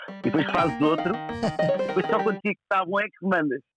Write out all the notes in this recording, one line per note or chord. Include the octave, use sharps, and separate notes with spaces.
G3
G3
G3 A#5
G#5
D#4 G5
A#3
D#4
D#3 F5
D#3
A#3
D#3
D#3 D#5
C#5
G3 C5
D#3 A#4
G#4
D#3
A#4
G3 G4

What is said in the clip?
E depois fazes outro, e depois só quando fica que está bom é que mandas.